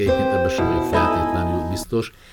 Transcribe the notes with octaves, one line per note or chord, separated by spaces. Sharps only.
C4 G4 C5
B2 E4
D#4 E4 A4 D#5 G#5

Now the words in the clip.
egyébként ebben sem vagyok feltétlenül biztos,